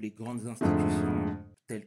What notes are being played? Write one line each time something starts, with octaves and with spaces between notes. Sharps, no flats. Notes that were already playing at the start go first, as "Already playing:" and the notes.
F2 G#2 D3 G#3 A3